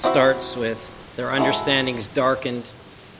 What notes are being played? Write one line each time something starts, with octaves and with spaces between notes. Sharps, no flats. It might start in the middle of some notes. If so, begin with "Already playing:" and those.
C4 E4 F#4 D5 E5
G#3 E4 F#4 A4